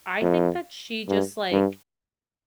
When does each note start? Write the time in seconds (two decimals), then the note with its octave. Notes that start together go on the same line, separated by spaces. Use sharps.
0.22 F2
1.08 G2
1.52 G2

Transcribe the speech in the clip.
I think that she just like